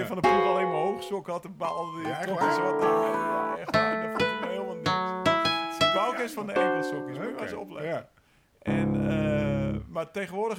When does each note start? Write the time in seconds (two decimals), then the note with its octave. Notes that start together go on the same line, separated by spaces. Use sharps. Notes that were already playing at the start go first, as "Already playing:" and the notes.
0.24 F#4 G#4 B4 C5 F5 G#5
1.64 C6
2.05 G5
2.41 D3 E4 A#4 C6
2.81 E3 A3 G4 C#5
3.14 B4
3.74 A3
4.20 B4
4.86 F#3
5.26 E4
5.45 G#5
5.81 E5
6.56 D4 F#4 C5
8.67 C#2 G#2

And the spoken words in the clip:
Ja. van de ploeg alleen maar hoog sok had... dan baalde hij, Ja, hij zo wat naar beneden. Ja, echt waar. Dan vond hij maar helemaal niks. Bouke is van de enkelsokjes. Moet je maar eens opletten. Ja. En, eh, maar tegenwoordig